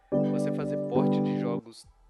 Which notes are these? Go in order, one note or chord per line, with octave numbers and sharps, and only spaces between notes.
D3 G3 B3 D5
D3 G3 B3